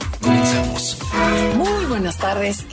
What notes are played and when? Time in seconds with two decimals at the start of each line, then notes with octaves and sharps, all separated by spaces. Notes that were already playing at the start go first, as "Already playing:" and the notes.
0.22 B2 B3 E4
1.11 G#3 E4 B4